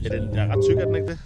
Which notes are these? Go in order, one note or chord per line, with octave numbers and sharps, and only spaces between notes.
G2 C5
G#2 D#4
G2 G4
G#2
G2 D#5